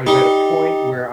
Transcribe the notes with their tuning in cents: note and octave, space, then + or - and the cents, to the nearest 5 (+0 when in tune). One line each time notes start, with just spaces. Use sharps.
G3 +0 D#4 +10